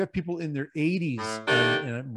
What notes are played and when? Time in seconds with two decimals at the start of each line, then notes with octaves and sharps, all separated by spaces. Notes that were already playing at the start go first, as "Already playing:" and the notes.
1.18 A2
1.48 D#3 A3 A#3 D4 G4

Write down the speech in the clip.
have people in their 80s, and, and